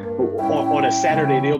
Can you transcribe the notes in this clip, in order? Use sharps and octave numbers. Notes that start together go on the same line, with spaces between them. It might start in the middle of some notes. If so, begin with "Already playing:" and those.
Already playing: G2 A#3
A2 G3 C#4 E4 G5
G5
C#3 E3 A3 C#4 E4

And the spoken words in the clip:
On, on a Saturday, they'll